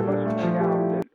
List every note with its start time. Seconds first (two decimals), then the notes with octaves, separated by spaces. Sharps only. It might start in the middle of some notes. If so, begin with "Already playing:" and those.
Already playing: A#2 G3 A4
0.08 D4
0.25 A3
0.43 F3
0.60 G4
0.79 E4